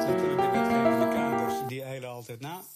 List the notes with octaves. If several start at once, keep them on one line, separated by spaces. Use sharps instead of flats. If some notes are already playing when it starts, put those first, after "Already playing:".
Already playing: A#3 E4 G4
F#3
F#3
G4
A#3
A#3
E4
E4
A#3
G4
G4